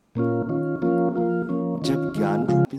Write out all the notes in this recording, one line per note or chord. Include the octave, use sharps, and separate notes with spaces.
A#2 A#3 C#4 F4
D#3 C#4 F4
F3 A#3 C#4 F4
F3 A#3 F4
F3 A#3 C#4
D#3 C#4 F4
D#3 G#3 F4
C#3 F3 G#3 F4